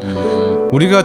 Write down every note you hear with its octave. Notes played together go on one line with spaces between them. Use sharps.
A3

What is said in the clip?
음, 우리가